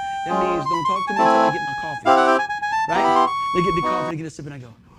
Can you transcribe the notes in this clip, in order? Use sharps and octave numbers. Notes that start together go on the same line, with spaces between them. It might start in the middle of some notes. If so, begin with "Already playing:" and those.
Already playing: G5
G#3 C#4 F4 G#4
C6
B5
C6
C#6
G#5
A3 C4 E4 A5
G#5
C4 E4 G4 F5
F#5
G5
G#5
G#5
G#5
A5
A5
B3 E4 G4 A#5
B5
C6
C#6
B3 D#4 F#4